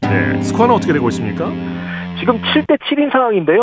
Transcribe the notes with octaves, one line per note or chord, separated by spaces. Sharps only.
F2 G#2 C3 B3 C4 D4 G4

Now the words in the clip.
네, 스코어는 어떻게 되고 있습니까? 지금 7대 7인 상황인데요.